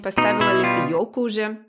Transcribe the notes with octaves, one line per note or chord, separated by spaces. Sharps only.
B2 D#4
B2 E4
G3 F4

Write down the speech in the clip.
Поставила ли ты елку уже?